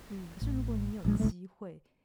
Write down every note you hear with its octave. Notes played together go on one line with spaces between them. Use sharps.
A1
A#1 G#3
F#1 C2 G#3 A3